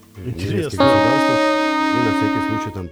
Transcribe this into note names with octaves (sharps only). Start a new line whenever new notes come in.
C#4 D#4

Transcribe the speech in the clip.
немецких государствах, и на всякий случай там